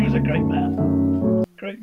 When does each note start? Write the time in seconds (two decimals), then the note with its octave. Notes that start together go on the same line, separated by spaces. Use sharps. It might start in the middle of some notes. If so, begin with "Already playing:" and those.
Already playing: C#2 B2 A3
0.35 F#2 D#3 A3 A5
0.57 F#5
0.78 F#2 D#3 A3 E5
1.21 A2 F#3 A3 C#5